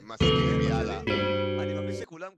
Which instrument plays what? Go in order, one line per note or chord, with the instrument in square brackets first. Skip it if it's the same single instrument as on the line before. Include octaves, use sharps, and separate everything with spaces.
[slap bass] D2 C3 F3 [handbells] A4 B4
[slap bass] G2 [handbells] F#4 C5